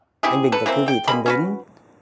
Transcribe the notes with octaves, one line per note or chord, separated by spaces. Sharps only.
C4 E4 G4 G#4
A4 B4
E3 F#3 A#3 C4
G5
G3 G#3 A#3 B5
C#4 F#4 B4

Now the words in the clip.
Anh Bình và quý vị thân mến,